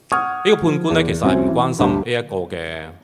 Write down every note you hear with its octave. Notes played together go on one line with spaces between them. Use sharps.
F#5 C#6 D#6 F6 G#6
F3
E2
C2 C4 C#4 F#4 E5 G#5
E3
G1 D2 D4 G4